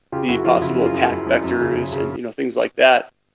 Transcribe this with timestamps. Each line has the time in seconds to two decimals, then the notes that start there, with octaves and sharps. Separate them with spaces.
0.12 C#3 F4 G4
0.28 F#2 E4 F#4
0.45 F3 F4
0.61 C#3 E4
0.78 F#2
0.86 F4
0.95 F#2
1.11 F#2 E4
1.27 F#2
1.44 F#2
1.60 C#3
1.77 C#3
1.92 C#3